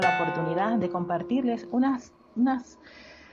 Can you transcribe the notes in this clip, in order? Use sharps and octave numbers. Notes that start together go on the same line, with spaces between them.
F3 F#5 A5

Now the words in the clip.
la oportunidad de compartirles unas, unas